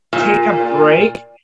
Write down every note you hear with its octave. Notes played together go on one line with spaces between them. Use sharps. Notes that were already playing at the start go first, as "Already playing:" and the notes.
A#2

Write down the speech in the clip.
take a break